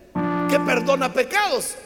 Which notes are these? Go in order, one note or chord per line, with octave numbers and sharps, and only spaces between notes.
F3 D4